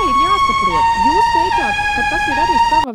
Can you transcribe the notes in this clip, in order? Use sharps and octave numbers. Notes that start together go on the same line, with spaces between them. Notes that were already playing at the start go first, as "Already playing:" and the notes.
Already playing: C#6
A#5
G#5
A#5